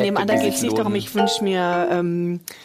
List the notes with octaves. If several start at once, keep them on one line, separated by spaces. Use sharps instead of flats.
D5
C4 C#5 E5 F5
A4 A#4 F5 G5 A5
F4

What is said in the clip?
ich nehme an, da geht es nicht darum, ich wünsche mir ähm,